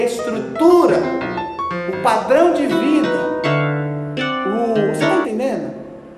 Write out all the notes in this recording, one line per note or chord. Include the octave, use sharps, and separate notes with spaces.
D#5
C3
E5
C6
E2
C4
B1
A5
C#6
F3
G#1
E4 F#4 E5
D#4 B4
D3 E5 F5 C#6
C4 D5 F#5
D#3
D4 E4 A#4 C#5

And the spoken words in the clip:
estrutura, o padrão de vida. O, você está entendendo?